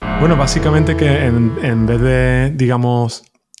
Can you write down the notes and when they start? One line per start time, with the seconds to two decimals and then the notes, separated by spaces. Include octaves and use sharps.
0.02 E1 A#1 G#2
0.57 E2 E3 A3
1.79 B1
1.94 G1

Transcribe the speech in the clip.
Bueno, básicamente que en, en vez de, digamos,